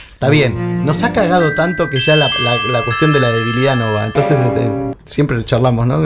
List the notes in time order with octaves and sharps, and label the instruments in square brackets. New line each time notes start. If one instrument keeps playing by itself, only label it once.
[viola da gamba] A#2
F3
G2
[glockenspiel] G6 B6
[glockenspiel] G#6 [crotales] E7 G7
[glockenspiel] D6 [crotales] C7
[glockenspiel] E6 A6 G7 [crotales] G#6
[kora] C#3 G3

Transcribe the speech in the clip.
Está bien. Nos ha cagado tanto que ya la, la- la cuestión de la debilidad no va. Entonces este, siempre lo charlamos, ¿no?